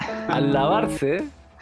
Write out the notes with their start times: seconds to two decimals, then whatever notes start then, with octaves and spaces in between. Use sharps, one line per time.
0.08 A3
0.29 D#3
0.50 G#3
0.71 D#3 C#5